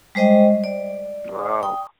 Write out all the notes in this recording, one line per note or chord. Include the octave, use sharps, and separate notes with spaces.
G3 G#3 C5 D#5 G5
D5
G5 D#6